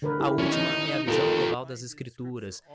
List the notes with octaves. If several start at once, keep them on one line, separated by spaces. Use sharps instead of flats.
D3 A#4 B4
E4 G4
D#3 C#4 D4
D#4
F4 G4 A4 A#4